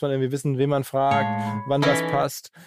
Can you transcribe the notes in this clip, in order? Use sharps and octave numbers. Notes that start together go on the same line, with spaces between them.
A2 G#3 C#5 F5 A5
B5
E3 C#4 D#4 E4 A4 A#6 B6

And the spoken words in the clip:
man irgendwie wissen, wen man fragt, wann was passt,